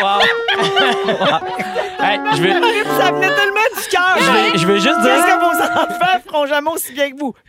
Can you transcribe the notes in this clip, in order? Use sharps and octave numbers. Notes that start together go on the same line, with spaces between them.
A#4
G4
F#4
C#4
F4
D3 C4 G4
E4
F5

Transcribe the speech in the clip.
Wow. Hey, je vais, Ça venait tellement du cœur. je vais, je vais juste dire. Qu'est-ce que vos enfants feront jamais aussi bien que vous?